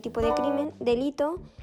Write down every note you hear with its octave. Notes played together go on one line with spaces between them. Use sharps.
D4 B4 F#5